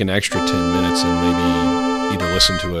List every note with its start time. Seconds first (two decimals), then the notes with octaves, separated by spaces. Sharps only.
0.32 C4 A4 D5
2.20 D#5 C6 G6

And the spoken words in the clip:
an extra 10 minutes and maybe either listen to